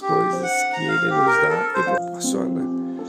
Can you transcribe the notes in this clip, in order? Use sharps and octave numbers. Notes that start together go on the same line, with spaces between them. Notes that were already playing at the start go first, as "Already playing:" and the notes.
G4
F#5
A#5
F5
G4
A#4
A4
C5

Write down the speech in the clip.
coisas que Ele nos dá e proporciona.